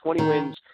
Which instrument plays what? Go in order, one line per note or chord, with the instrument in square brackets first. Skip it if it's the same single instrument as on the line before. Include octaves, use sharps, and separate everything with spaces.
[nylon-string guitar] D#3